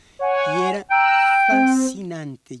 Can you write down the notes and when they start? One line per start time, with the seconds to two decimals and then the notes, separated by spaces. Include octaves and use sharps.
0.19 C#5 F#5 G#5
0.91 G5 A#5 E6 F#6
1.51 C4